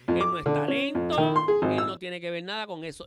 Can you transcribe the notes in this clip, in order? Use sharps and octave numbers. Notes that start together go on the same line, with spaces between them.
F2
D6
D3
C#4
F2
D#3
C6
G#4
G#1
E6